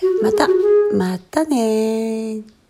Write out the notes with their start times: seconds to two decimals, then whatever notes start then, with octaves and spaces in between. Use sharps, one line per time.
0.02 F#4
0.17 A4
0.31 G#4
0.47 F#4
0.62 G#4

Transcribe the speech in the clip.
またまたね